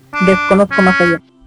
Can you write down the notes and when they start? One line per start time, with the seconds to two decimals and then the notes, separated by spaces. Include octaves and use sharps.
0.14 D4
0.71 C#4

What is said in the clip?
desconozco más allá.